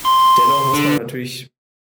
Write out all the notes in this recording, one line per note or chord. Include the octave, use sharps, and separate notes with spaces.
C6
D3